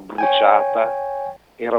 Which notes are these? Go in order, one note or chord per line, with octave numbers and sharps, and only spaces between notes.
C#5 G5 G#5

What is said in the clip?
bruciata, era